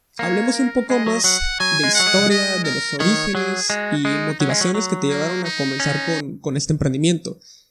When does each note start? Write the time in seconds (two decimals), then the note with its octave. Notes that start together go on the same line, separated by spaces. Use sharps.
0.19 A#3 C#5
0.54 A#4
0.90 G#3 D#5
1.06 F#3
1.24 F#3 F#5
1.60 F#3 G#5
1.83 G#3
1.95 F#3 F#5
2.06 G#3
2.30 D#5
2.64 A#4
2.99 D#3 C#5
3.35 F#3 G#4
3.70 G#3 F#4
4.05 G#3 D#4
4.40 F#3 C#4
4.50 G#3
4.61 F#3
4.75 F#3
5.10 A#3
5.45 D#4
5.80 C#4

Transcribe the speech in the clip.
hablemos un poco más de historia, de los orígenes y motivaciones que te llevaron a comenzar con, con este emprendimiento.